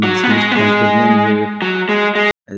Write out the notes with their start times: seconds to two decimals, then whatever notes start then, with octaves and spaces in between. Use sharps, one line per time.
0.03 F#3
0.24 B3
0.30 G#3
0.52 B3
0.56 G#3
1.62 F#3
1.89 G#3
2.15 G#3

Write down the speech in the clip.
man das Gewicht kontrollieren will, äh,